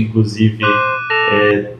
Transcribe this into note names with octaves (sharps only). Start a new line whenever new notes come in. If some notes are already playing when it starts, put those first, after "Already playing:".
C5 D6 F#6 D#7
A4 A#6 E7 F7